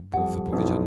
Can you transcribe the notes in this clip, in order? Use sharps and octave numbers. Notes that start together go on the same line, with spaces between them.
F2 G3 F#5
B1 F2 A2